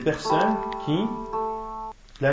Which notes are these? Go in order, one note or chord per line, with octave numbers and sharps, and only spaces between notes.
G3 A3
A3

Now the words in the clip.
personnes qui la